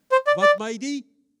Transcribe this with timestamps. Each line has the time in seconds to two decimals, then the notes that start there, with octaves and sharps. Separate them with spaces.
0.12 C5
0.27 D5
0.42 D5